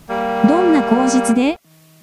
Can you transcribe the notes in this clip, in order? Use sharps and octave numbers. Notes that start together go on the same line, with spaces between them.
G3 A#3